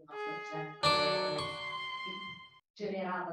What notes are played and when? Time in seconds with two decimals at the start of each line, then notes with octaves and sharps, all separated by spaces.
0.13 G#4
0.83 F#3 D4 A5 D6
1.39 C6 C#6